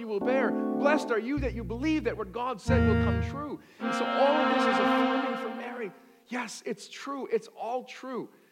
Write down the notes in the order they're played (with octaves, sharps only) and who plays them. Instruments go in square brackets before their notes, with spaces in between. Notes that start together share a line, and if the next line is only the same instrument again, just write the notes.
[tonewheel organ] A3 C4 D4 F#4
[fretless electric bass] B1
[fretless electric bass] E2 A2 D#3 [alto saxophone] A#3
[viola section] A#3 C4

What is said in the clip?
you will bear. Blessed are you that you believe that what God said will come true. And so all of this is affirming for Mary yes, it's true, it's all true.